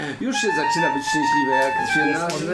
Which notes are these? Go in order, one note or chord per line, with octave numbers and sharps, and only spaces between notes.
G#5
A5
A#5
A5
A5
A#5
A5
A5
G#5
G5
G#5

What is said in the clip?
już się zaczyna być szczęśliwy, jak się nażre.